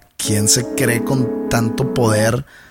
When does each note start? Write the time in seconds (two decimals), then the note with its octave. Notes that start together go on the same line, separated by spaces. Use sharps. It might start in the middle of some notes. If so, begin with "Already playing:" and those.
0.25 A3 C#4
0.56 C#4
0.63 D#4
0.71 A3 C#4
0.85 G#3 B3
1.16 A3 C#4
1.46 G#3 B3
1.77 F#3 A3
2.07 E3 G#3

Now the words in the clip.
¿Quién se cree con tanto poder